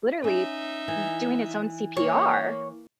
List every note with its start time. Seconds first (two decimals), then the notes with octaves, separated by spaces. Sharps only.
0.24 C#4 D#4 E5
0.88 E3
1.97 A#3 C#5